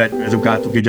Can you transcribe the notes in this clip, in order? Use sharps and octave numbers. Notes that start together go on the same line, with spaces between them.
B3 G4
A4
C4 A#4
B4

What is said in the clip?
egyből így